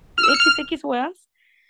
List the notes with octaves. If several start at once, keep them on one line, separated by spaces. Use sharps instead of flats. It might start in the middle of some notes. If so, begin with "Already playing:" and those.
F6
E6
F6
C#7
F6